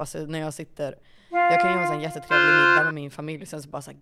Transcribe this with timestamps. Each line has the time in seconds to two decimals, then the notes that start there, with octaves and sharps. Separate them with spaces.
1.31 F4 F5
2.31 F4 C5 F#6